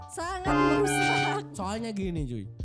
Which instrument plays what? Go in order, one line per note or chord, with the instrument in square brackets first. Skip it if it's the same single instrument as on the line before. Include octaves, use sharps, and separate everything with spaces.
[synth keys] C#3 D4 G#4 [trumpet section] F4 C5
[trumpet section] F#5 G5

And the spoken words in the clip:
Sangat merusak. Soalnya gini cuy.